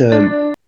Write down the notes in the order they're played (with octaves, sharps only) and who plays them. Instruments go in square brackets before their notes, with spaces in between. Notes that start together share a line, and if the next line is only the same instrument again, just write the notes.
[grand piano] D4 [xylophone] D5